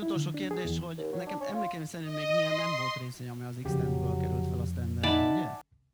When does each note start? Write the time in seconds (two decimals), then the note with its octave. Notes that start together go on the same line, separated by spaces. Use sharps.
0.02 E4
0.16 D3
0.34 D4
0.51 G#4
0.65 E2
0.98 D#2
1.13 F#3
1.27 D4
1.41 C#4
1.54 F4
2.02 D#5
2.41 C6
3.65 F1 F2 C#3 F#3 G4
5.03 D#4 D5 E5 F#5 G#5 A5 B5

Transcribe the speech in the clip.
utolsó kérdés, hogy nekem emlékeim szerint még nem volt részény, ami az x került fel a standardbe, ugye?